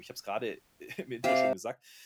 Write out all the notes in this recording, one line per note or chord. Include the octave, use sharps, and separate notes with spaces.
C3 G4 F5